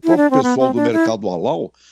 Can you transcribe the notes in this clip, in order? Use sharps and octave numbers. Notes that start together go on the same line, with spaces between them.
E4
D4
C4
B3
C4
D4
E4